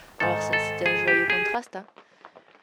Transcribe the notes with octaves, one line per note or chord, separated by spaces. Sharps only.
G#2 D#3 A4
A4
G#4
G4
G#4